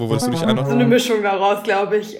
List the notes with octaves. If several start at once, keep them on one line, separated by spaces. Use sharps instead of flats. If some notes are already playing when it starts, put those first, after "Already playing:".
C#3
B3
E3
A3
C#3